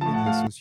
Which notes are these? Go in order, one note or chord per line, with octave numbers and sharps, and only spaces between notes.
A2 F3 A5
F#5
F5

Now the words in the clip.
médias sociaux